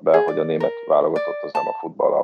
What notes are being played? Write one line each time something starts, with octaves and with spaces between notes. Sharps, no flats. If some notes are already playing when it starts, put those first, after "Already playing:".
G#4
D5
A#4
D5
A5